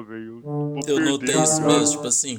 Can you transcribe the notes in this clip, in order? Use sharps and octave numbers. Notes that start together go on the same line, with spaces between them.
D3
D#3
D3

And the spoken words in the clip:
velho, vou eu perder. Eu notei isso já. mesmo, tipo assim,